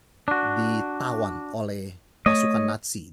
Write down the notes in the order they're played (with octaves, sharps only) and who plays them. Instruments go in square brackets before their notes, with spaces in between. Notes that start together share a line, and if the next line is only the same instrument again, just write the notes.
[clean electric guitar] D4 F#4
[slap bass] A3 [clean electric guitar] C#5 D#5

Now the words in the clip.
ditawan oleh pasukan Nazi